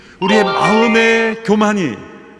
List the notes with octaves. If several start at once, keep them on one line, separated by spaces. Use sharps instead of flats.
A#5
G4 C5 D#5 G5 A5 C6
D6 F6
A#6 D7
F7
C7 D#7
C7 D#7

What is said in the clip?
우리의 마음의 교만이